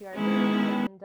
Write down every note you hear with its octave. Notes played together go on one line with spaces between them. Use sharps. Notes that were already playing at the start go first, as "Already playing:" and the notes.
D#3 G#3 B3 C#4 E4
B3